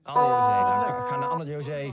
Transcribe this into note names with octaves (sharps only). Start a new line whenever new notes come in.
B3